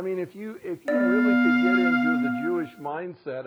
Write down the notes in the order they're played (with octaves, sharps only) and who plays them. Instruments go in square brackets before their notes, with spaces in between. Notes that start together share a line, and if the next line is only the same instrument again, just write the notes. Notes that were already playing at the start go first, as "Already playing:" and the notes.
[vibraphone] B3 [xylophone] D5 [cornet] F5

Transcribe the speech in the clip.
mean, if you if you really could get into the Jewish mindset,